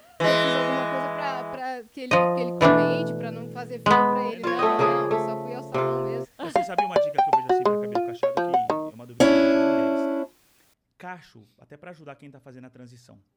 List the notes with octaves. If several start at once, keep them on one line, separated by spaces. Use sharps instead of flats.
E3 G#3
F3 D#5
B2 E3 A3 D4
G#3 B3
F4 C#5
A3 D#5
C#3 F3 A#3 G#4
A3
C3 F4
F5
G#5
D5
G5
A5
F#4
G#3
F4
C#5
F3
F#5
D#3
C#4 D4 E4